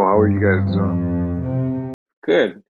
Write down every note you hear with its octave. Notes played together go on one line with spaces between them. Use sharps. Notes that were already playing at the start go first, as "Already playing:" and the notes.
G2
F2
C3